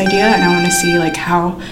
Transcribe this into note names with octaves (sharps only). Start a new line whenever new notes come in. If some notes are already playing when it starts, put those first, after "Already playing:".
G5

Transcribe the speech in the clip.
idea and I want to see like how